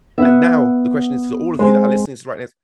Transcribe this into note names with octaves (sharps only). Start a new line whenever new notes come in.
B3 E5 F#5
G#3 C4 C5